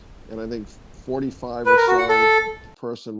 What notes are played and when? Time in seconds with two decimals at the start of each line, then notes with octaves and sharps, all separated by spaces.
1.66 B4
1.77 A#4
1.87 F#4
1.98 F#5
2.09 A4